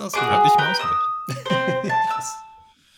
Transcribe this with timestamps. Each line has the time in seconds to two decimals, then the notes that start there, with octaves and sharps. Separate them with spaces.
0.14 F#4 G#4 D6
0.58 B4 G5 A#5
0.79 D#6 E6
1.46 C4 C5
1.89 A5
2.10 E6